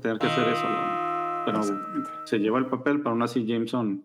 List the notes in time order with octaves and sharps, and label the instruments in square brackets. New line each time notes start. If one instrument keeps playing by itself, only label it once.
[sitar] D#3 [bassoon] F4 [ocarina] E6